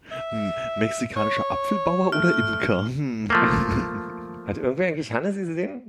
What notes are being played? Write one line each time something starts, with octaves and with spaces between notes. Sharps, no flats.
E5
C#5
A3 F6
F3 A3 A#3